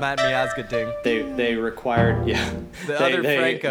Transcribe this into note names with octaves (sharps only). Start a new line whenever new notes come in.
D5 E5 G6 A6 A#6
D5
A#1 E2 A#2 G3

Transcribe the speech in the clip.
Matt Miazga ding. they they required yeah The they, other they, Franco.